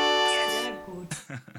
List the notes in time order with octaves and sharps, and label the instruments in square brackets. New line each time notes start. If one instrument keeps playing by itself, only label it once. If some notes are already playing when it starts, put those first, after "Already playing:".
Already playing: [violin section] D4 F#4 A4 [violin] D5